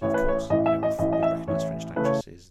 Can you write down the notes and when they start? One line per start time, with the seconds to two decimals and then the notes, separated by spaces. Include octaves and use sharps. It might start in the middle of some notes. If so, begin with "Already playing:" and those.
0.01 A1 A2 E3 C#5
0.14 B4
0.28 C#5
0.50 A1 A2 E3 D#5
0.66 E5
0.83 D#5
0.99 A1 A2 E3 D#5
1.13 D#5
1.23 E5
1.47 A1 A2 E3 C#5
1.96 C#3 E3 A3 B4
2.05 C#5